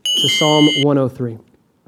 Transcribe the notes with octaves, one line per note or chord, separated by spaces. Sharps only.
F#7
G7
C7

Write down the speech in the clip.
to Psalm 103.